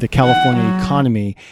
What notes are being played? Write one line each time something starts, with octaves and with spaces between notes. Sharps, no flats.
F#5
F#3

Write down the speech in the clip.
the California economy